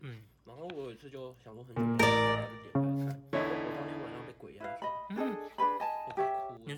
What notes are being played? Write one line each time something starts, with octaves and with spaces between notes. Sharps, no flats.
A#2 A#3
A1 A#4 D5
C#3
E2 D3 E3 D#4 E4 C#5 D#5 B6
E4 B4 F5
D#5 B5
D4 G#4 A4 D#5
D4 G#4 B4 B5
D#5 G#5 A5
G4 C#5 E5